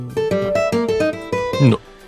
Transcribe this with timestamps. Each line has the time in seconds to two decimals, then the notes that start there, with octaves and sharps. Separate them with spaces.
0.17 A4
0.31 G3
0.55 E5
0.72 A#3
0.88 A4
1.00 D#4
1.13 E4
1.32 B4
1.53 C5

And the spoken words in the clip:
no No.